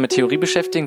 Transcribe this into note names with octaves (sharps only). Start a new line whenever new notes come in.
F#4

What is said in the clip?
mit Theorie beschäftigen,